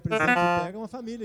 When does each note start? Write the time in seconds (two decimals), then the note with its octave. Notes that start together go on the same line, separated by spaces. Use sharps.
0.12 A3
0.19 D#3
0.27 B3
0.35 F3